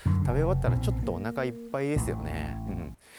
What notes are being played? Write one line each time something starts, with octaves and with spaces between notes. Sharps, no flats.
F#2 D3 D#3
F1 C#3
A#1 B2 E3 C4
A#3
A1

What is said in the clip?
食べ終わったらちょっとお腹いっぱいですよね、うん、